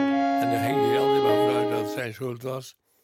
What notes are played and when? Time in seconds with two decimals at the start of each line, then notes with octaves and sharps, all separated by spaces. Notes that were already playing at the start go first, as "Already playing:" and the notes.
Already playing: C#4
0.12 F5
0.70 G#4
1.29 D#4